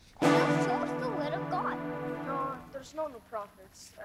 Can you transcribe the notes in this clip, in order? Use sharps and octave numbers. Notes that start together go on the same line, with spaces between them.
D3 E3 B3 D4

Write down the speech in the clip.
and who shows the word of God. No, there's no new prophets.